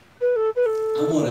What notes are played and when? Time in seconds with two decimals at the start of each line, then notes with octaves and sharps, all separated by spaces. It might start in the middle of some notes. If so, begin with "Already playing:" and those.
0.21 B4
0.36 A4
0.56 B4
0.66 A4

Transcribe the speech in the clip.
amore